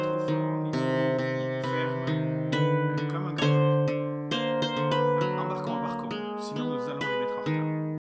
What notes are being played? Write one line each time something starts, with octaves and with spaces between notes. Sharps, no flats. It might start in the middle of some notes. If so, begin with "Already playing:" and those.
Already playing: D#3 F#3 C5
D#3
C3
C3
C3 B4
D#3
D3 B4
D3
D3 C5 C#5
D3
A#3 C5
C5
D3
B4
F#3
A#3
G#3
B3
G#3 B4
D#3